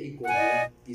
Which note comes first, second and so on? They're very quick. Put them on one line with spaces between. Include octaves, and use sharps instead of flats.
F#5 G#5 D5 D#5